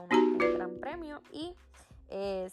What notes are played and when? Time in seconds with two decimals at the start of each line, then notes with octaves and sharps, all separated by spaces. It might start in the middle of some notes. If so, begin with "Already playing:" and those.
0.11 B3 D#4 F#4 G4 A#5
0.40 F4 B4 D5